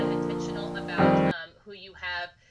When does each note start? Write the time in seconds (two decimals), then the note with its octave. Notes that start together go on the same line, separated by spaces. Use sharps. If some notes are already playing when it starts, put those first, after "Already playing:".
Already playing: F2 D3 F3 A#3
0.98 F2 D#3 G3 C4